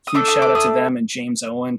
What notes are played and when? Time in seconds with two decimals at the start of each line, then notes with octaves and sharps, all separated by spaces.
0.07 D#6
0.15 A3 D4 A4 D6
0.28 D#6
0.42 D6
0.55 D#6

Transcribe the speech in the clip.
Huge shout out to them and James Owen.